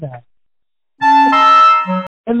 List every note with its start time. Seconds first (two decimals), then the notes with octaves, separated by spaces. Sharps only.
1.01 C#4 A5
1.32 D#5 A5 A#5 C6 E6
1.87 F#3